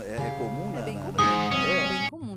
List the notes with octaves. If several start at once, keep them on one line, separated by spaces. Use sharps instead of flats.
C#3 G4 F5
G#2 G#4 C5 D#6
C3 F#3 C#4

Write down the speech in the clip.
É, é comum na É bem na- na- comum. É. Bem comum.